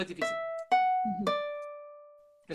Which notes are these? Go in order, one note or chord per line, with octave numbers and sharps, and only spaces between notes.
E5
F#5
D5